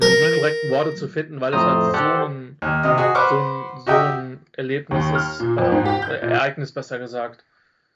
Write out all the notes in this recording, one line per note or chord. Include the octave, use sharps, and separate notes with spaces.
A#4
F2 A2 A3 C5 A#5 D#6
G4 A4 C5 D5 F#5
D#2
C3 D#5
F#4 G#4 D#5
B4 C5 F#5 C#6 D6 F6
F#4 G4 D#5 E5 G5
D#2
F6
A#2
F2
G#2
G4
G6
A#2